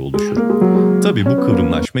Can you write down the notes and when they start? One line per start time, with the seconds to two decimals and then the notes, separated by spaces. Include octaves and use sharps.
0.14 G#3
0.37 A#3
0.50 G#3
0.61 F#3
0.75 G#3
1.26 C#4
1.38 B3
1.51 A#3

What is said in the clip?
oluşur. Tabi bu kıvrımlaşma